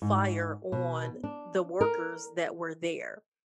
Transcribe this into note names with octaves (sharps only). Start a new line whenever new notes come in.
G#2
B2
D4
A#4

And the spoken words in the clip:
fire on the workers that were there.